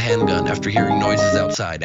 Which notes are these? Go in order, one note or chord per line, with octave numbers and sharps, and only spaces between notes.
A#4
C3 D#3 G3 G#4
C3 D#3 G3 F5
G#5
D#5
D#5
D3 G#3